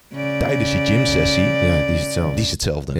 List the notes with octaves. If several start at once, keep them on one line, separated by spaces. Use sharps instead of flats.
C#3 D5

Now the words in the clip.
tijdens je gymsessie, Ja, die is hetzelfde. die is hetzelfde.